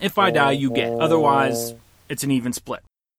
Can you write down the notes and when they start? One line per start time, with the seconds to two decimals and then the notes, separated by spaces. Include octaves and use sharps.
0.19 A#2
0.70 A#2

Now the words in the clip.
If I die, you get it. Otherwise, it's an even split.